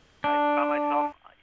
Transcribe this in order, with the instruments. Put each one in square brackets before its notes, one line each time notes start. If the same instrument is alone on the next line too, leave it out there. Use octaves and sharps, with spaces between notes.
[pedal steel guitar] D4